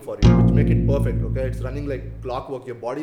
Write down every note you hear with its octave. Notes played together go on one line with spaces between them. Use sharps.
A1 A#2 F3